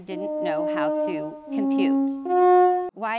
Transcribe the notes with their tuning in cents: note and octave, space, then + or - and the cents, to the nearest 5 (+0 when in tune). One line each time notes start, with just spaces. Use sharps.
D#4 -40
C#4 -25
F#4 -40